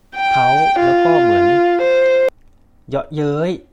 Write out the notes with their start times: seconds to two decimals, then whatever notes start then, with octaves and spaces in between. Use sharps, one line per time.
0.16 G5
0.80 F4
1.82 C5